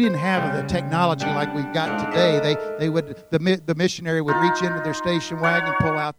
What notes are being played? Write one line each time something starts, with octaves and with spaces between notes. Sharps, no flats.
C5
C#3 G3
G3 D4 D5 F#5
G#2 D4 F5 F#5
A4 A#4 D#5 E5
D#4 F4
C#5 F#5